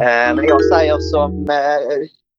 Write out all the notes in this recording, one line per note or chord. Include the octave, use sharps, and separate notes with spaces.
E2 D#4
E4
E2 E4 G#4
F#4 A#4
E2
E2
F#3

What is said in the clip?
Eh, men jag säger som eh,